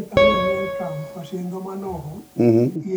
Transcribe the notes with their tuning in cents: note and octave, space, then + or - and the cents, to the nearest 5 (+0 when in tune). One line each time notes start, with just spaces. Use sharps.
C#5 +0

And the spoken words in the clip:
estábamos en el campo haciendo manojo y